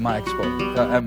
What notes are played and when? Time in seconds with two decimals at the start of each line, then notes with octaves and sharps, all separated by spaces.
0.09 G3
0.27 F#4
0.43 B3
0.59 G3
0.76 B3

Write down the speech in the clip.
my expose, uh, at